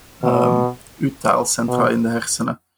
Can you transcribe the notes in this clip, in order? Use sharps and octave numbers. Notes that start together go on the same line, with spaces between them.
B2
B2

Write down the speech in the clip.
um, uw taalcentra in de hersenen.